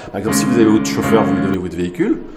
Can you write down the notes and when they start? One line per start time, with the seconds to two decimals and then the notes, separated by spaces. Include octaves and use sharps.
0.27 D#2 C#3 G#3 C#4
1.02 D#2 C#3 G#3 C#4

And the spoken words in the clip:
Par exemple, si vous avez votre chauffeur, vous lui donnez votre véhicule,